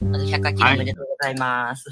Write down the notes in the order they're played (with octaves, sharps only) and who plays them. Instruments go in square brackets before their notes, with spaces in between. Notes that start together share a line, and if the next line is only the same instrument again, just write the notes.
[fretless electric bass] G2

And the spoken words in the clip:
まず100回記念おめでとうございます。